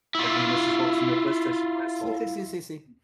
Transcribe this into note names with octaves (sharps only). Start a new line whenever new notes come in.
E4 F4